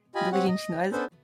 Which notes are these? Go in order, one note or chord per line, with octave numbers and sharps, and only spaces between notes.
F4 G4 D#5 G#5 B5
C4 G4 C#5 F#5
D#5
B3 C#4 D4 A4 B4 C5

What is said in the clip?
d'origine chinoise,